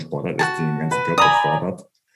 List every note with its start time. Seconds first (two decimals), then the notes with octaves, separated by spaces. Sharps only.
0.39 F#4 G#4 A5
0.91 B4
1.18 D5 G#5 A#5 B5 D#6